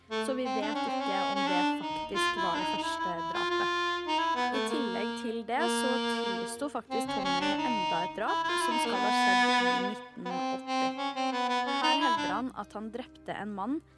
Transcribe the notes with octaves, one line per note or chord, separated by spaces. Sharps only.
A3
C4
D4
C#4
C4
C#4
C#4
D4
D#4
F4
E4
D4
D#4
D#4
E4
E4
E4
F4
F4
D#4
E4
B3
A3
A#3
A#3
C4
C#4
C4
C#4
D4
D#4
E4
E4
F4
E4
D#4
A#3
B3
B3
C4
C4
C#4
C4
B3
B3
C#4
D#4
E4
D4